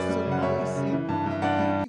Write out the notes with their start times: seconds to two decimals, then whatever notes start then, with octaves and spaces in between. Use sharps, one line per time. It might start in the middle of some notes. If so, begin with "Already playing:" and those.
Already playing: F#2 B4 D5
0.09 G3
0.26 C#3
0.31 F#5
0.42 F#2 C#5 E5
0.59 F#2
0.75 C#3
0.92 E3
1.09 G2
1.26 G2
1.31 E5
1.42 G2 D5 F#5
1.59 G3